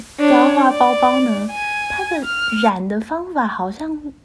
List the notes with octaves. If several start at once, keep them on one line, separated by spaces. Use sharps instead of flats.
D4 C#5
D5
G#5
F6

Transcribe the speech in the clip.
雕花包包呢，它的染的方法好像